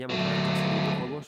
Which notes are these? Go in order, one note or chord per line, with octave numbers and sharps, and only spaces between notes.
F#3 A3